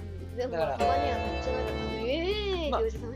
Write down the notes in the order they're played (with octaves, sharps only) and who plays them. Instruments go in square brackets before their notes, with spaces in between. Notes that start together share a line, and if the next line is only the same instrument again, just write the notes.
[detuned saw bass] D2 [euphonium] A2 [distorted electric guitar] A4 [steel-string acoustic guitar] B4 C#5 F5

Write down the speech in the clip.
ん。でもたまにはめっちゃなんか数えーイって